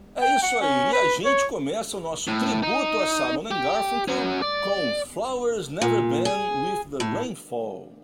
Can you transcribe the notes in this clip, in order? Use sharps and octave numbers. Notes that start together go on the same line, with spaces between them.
G5
F#5
C#4
B4
C#5
A2
D#4
G4
C#4 F#4
D5
A#2
G#4
A2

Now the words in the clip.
É isso aí, e a gente começa o nosso tributo a Simon Garfunkel com Flowers Never Been with the Rainfall.